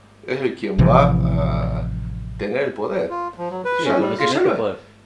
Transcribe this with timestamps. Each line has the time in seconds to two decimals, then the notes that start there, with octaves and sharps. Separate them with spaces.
0.78 A1 C3 E3 F3
3.10 F4
3.38 F3
3.50 F#3
3.65 B4
3.86 C#4
4.00 G3
4.19 F4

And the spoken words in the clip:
es el quien va a tener el poder. Sí, el que ya poder.